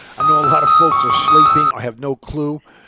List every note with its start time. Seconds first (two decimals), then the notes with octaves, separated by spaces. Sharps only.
0.20 D#6
0.44 E6
0.67 D#6
0.91 C#6
1.10 C#6
1.28 D#6
1.46 E6